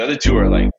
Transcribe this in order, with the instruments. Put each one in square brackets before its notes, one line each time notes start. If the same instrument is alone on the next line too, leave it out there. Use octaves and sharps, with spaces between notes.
[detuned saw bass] G1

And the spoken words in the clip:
other two are like